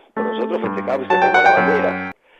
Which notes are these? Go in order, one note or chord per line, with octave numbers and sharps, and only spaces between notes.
A3
G2
F#3 A5
G5
F#5
G5
F#2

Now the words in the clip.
Por nosotros festejamos y sacamos las banderas.